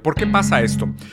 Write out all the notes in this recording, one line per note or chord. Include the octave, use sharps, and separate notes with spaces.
F#1 C#3 G#3